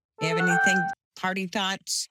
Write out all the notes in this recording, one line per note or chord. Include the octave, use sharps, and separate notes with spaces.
A4
A4
F#5
G5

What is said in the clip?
You have anything, party thoughts?